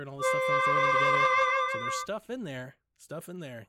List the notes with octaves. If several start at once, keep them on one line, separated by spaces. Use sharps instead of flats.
C5 D6